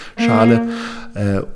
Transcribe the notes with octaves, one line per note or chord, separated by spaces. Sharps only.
A#3